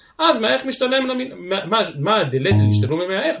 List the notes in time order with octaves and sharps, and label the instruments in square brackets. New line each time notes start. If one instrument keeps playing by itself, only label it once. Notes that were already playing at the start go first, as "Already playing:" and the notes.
[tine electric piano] G#2